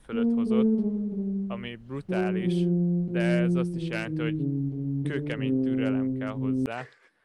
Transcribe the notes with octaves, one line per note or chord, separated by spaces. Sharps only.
A#3
A3
G#3
G3
F#3
F3
F3
E3
D#3
C#3
C#3
D3
C3
C3